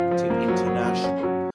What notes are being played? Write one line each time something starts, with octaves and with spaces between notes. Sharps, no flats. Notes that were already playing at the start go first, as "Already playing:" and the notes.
Already playing: F3 F4
F3
A#3
F#3
F#3
F#3
C#4
F#3